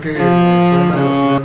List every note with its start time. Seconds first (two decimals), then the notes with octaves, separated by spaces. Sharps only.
0.17 F3
0.94 C#3